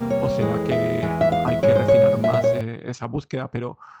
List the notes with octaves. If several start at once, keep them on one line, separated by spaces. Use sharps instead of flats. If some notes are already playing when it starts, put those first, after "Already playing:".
Already playing: E2 C3 G3 A#3
C#5
F2 E3 G#3
E5
E2 E3 G#3
E5
F5
E5
G#2 E3 G#3 C#5
C5
C#5
A#2 F3 G#3 E5
E5
C#5